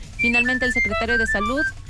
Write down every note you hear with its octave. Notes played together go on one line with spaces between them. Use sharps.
D7
E7
A6
A6
C7
E5
G6
A6
D6
G6